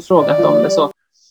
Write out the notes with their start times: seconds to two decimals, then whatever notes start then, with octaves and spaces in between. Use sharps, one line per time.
0.17 D#3 D#4 D5
0.38 F3 F4
0.59 G3 G4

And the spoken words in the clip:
frågat om det. Så